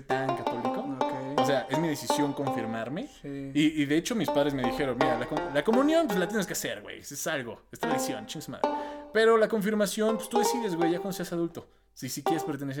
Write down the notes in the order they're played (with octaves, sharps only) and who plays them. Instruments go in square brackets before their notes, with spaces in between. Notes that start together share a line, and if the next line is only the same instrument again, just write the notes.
[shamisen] G4
F4
D4
C4
D4
C4
D#4
D4
C4
D4
C4
D#3
F3
G3
G#3
A#3
C4
D4
C5
G#4
A#4
G4
G4